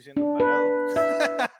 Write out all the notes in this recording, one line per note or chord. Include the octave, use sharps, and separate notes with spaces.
D4
B4
E5